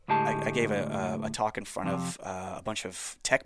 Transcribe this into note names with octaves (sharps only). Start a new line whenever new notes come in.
D2 A2 G#3 G4 A5
F2 C3